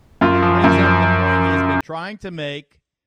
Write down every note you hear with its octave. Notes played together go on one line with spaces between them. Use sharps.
F#2 F4
F3
F#2
F3